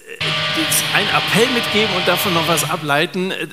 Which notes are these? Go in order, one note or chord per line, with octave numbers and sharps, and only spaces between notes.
D3 D#3